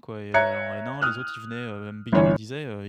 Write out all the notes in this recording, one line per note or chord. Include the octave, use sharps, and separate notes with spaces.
C#5 E5 A#5 F#6 G#6 C#7
D#6 F6 F#6
G1 E3 C#5